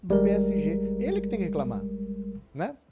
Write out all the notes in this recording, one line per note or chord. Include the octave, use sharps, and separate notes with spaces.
G#1 G3 G#3 A#4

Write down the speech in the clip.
do PSG. Ele que tem que reclamar, né?